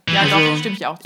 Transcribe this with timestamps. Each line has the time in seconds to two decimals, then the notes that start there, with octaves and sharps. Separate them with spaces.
0.08 E3
0.17 C4
0.25 B3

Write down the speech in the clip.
Ja, Also, doch, stimme ich auch zu.